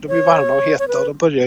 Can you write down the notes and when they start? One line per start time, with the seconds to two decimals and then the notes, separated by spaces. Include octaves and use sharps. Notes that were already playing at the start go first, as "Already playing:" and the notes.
0.09 C#5
0.79 C#5
0.88 B4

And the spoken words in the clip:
de är varma och heta och de börjar